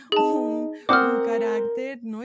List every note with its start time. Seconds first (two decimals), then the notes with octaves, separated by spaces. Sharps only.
0.12 D#4 G#4 A5
0.89 C4 A#4 F#5 D6 D#6 F6